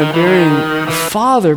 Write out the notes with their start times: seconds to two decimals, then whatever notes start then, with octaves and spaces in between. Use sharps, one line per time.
0.01 D#3
0.14 E3
0.27 D#3
0.88 E3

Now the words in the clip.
of burying a father,